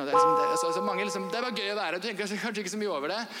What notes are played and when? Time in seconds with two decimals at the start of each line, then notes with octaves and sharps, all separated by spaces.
0.13 B4 G#5 C6 E6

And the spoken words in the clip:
og Det er liksom, det, altså, altså, mange liksom, det er bare gøy å være Du tenker kanskje ikke så mye over det.